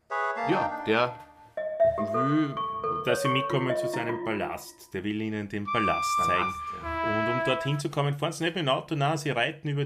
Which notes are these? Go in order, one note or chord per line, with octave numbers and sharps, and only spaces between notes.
G#4 B4 C#5 E5
A#3 F5 A5
D4 D#4 G5
D4
D#5
E5
G4
A4
C#6
A4
C#5
C#6
F4
D#5
E4
F4
D6
E4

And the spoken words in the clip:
ja, der will. Dass sie mitkommen zu seinem Palast. Der will ihnen den Palast, Palast, zeigen. Und um dorthin zu kommen, fahren sie nicht mit dem Auto, nein, sie reiten über